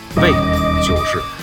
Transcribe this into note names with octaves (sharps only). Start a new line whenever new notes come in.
E1 D#2 D#3 G3 C#4 D#5 D6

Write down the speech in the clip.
为的就是